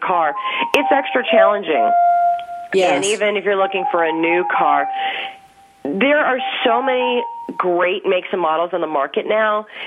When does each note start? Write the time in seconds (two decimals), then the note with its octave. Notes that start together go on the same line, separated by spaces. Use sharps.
0.12 G#5
0.35 C6
0.58 A#5
0.82 G5
1.28 E5
1.74 F5
3.60 G5
3.83 G#5
4.06 A#5
4.29 G#5
4.53 G5
6.39 G5
6.69 G#5
7.00 A#5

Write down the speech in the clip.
car, it's extra challenging. Yes. And even if you're looking for a new car, there are so many great makes and models on the market now.